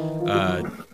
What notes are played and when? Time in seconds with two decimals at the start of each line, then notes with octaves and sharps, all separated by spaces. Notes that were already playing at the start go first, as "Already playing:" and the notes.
Already playing: D#3 E3 D#4 E4
0.19 F3 F4
0.34 F#3 F#4